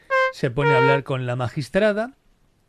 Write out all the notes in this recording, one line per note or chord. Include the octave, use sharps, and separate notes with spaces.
C5
A#4